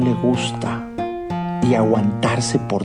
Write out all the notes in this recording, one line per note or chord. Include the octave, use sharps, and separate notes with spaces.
F3
A#2
A#3
F4
F3
A#2
A#3
A#2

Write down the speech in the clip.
le gusta y aguantarse por